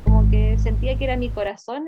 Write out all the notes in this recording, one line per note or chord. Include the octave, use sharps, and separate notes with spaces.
G#1